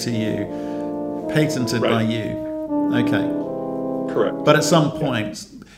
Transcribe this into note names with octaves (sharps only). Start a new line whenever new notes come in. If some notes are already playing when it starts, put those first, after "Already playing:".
Already playing: A#2 F3 A3
D#4
D4
D#4
E4
D#4
C3 E3 G#3 D4
C4
C#4
D4
D#4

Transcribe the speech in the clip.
to you, patented right. by you. Okay. Correct. But at some point, yeah.